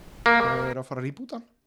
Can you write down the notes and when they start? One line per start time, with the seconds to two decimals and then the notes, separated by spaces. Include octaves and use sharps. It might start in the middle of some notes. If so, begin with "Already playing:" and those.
0.26 A#3